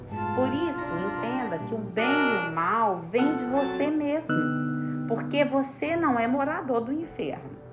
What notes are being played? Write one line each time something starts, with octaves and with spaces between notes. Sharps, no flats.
A2 G#3 F4 A5
D4 A#5
A#2 G3
C#4 D4 F#4 A#4 D#5 A#5
B2 F3 A4 F#5
F#3 C4 A5
D3 B3 D#4 E6 F#6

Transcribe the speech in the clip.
Por isso, entenda que o bem e o mal vêm de você mesmo, porque você não é morador do inferno.